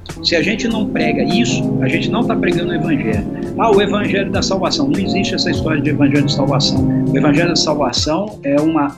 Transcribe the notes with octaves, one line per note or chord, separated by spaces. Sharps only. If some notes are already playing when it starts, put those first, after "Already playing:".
E3
G3 C4
E3
G3 C4
A2
F3 A#3
A2
F3 A#3
C3
D#3 G#3 B3
C3
D#3 G#3 B3
A#2
F3 G#3 C4
A#2
F3 G#3 C4
D#3
G3 A#3 D#4
D#3
G3 A#3 D#4
A2
F3 G#3 C#4
A2
F3 G#3 C#4
A2
E3 G3 B3
A2
E3 G3 B3
B2
G#3 B3 E4
B2
G#3 B3 E4
B2
F#3 A#3 C#4
B2
F#3 A#3 C#4
C3
E3 A3
C3
E3 A3
D3
G3 C4 D#4
D3
G3 C4 D#4
C3
D#3 F#3
C3
D#3 F#3
F#3
B3 D4 F4
F#3
B3 D4 F4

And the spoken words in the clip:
Se a gente não prega isso, a gente não está pregando o evangelho. Ah, o evangelho da salvação. Não existe essa história de evangelho de salvação. O evangelho da salvação é uma.